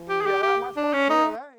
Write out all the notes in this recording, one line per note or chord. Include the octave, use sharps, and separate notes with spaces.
G4
G#4
G4
G4
D4
C#4
D#4